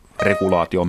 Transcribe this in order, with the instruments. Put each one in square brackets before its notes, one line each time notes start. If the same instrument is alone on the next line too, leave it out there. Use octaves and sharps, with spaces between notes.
[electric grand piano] D#5